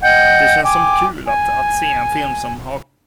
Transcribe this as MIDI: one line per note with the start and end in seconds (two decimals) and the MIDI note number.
0.02 0.60 75
0.02 0.60 78
0.02 0.60 79
0.02 0.60 91
0.63 1.05 79
0.63 1.05 80
0.63 1.05 86
1.25 2.53 80